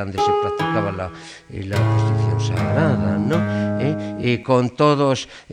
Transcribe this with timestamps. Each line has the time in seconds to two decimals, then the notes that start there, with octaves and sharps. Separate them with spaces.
0.18 G#4
0.59 E3
1.73 A2 C#3
2.57 D#2 G#2
3.33 G#2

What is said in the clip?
donde se practicaba la, eh, prostitución sagrada, ¿no? con, todos,